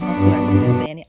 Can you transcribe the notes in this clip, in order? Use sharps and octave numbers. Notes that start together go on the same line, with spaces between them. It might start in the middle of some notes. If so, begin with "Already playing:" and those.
Already playing: F#3 B3 D4
G2
G2
B2